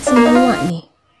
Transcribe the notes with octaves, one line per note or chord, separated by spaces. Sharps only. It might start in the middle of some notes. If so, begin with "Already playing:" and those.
D4
A#3
D#4
F4